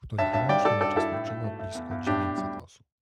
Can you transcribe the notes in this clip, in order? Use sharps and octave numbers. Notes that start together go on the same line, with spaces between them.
G2 E5 A5
G2 E5 A5
G3 D5 G5
G3 A4 D5
G2 A4 D5
G2 E4 A4
A2
A3
A3
A3
E2
E2
A2 D4 G4
A2
G3